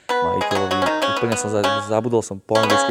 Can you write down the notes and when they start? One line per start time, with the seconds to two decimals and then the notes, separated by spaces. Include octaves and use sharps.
0.09 B3 B4
0.41 G#3 G#4
0.51 G#4
0.55 F#3 F#4
0.71 F#3 F#4
0.82 C#4
0.86 D#3 D#4
1.02 C#3 C#4
1.17 B3
1.32 B3
1.64 C#3 C#4
2.55 C#4
2.63 B3
2.70 C#3 C#4